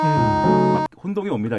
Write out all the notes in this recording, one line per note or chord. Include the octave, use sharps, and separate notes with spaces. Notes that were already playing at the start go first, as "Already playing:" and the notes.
Already playing: D#4
C#2
C#3 F#3 A3